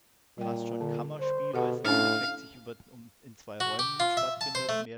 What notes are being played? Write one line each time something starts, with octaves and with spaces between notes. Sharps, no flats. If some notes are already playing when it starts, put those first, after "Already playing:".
A#2 G3 G5
D3
C5
B2 G4 A4 F#5
A2 C#4 D4 F5
F#4
G4
F4
E5
A5
C5
A3